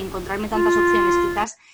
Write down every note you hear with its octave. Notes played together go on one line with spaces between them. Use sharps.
F4